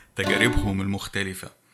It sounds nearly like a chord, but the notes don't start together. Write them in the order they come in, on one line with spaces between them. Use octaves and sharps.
D4 F4 F#4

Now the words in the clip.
تجاربهم المختلفة.